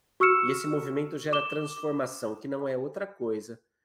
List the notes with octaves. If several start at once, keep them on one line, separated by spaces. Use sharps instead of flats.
F#4 C#6 E6 F6 C#7 E7
D6 E7 G7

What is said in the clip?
E esse movimento gera transformação, que não é outra coisa